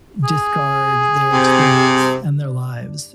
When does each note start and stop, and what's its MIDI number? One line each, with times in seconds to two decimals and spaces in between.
0.24 2.14 68
1.33 2.16 48